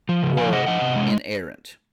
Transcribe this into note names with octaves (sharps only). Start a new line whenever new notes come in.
F3
C#3
F3 F5 G#5
C3 D#5 F#5
F3 D#5 F#5
C3
G#3